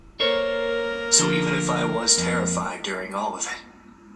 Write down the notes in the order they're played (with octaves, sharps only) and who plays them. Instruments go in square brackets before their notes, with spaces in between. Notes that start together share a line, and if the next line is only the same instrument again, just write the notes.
[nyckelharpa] A#3 A#4 [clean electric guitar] A4 C5 C#5
[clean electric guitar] D3 F3 A4
F2